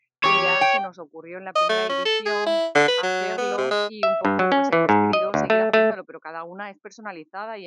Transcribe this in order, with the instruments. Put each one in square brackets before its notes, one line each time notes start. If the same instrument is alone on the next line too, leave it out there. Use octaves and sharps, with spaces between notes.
[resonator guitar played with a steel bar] E2 G4 [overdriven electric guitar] C#5
[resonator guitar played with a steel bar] G5
[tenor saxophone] D#5
A3
C#4
A4
G#4
E4
D3
B4
F#3
B3
C3
G#3
[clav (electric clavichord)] E5
G2
F#3
C#4
E3
G#2
D#5
D2
A3
A3